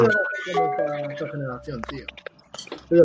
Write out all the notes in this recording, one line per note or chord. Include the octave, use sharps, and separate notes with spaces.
F#6
G#4 F#5
D5